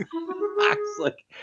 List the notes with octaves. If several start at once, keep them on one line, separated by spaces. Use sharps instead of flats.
E4
F#4
G#4
G#4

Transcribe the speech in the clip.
I like,